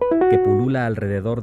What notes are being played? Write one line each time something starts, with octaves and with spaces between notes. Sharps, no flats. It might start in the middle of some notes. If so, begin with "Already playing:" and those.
B4
E4
F#4